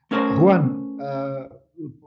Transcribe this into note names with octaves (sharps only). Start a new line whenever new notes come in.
A3 C#4 A#4 C5 C#5